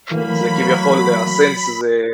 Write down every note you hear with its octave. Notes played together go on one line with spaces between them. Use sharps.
E3 F#3 A3 A#3 B5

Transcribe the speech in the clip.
זה כביכול, הסנס זה